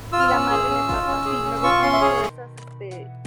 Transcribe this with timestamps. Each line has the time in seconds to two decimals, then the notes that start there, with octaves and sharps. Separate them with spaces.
0.12 F4 E6
0.20 F6
0.28 C#4 E6
0.50 G#4
0.69 C#4
0.88 F4
1.07 C#4
1.25 G#4
1.44 C#4
1.63 F4 C#6
1.82 C#4 C6
1.93 E5
2.01 G#4 C#5